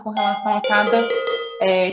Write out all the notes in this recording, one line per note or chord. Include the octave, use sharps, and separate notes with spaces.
G5
C5
C5
A#4
C5
A#4
A#4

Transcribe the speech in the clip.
com relação a cada é,